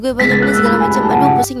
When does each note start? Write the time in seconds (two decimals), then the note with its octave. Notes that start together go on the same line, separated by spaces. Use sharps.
0.20 C#3 G#3 B3 B6
0.31 A6
0.42 F#6
0.53 E6
0.65 B5
0.80 G#5
0.95 A5
1.10 C#3 F#3 C#4 F#5